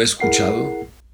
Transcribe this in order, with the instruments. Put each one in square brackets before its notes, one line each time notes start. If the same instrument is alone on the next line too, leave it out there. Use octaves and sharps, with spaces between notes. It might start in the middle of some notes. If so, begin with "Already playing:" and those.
[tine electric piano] E4 G#4 A#4 F#5 C7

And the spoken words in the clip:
he escuchado